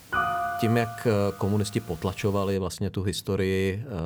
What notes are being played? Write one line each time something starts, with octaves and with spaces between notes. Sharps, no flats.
F5 D6 D#6 F#6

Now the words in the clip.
tím, jak eh, komunisti potlačovali vlastně tu historii eh,